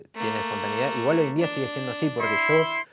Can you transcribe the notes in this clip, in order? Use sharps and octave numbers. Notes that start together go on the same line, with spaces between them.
A3 A#3
D4
E4 C6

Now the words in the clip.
tienen espontaneidad. Igual hoy en día sigue siendo así, porque yo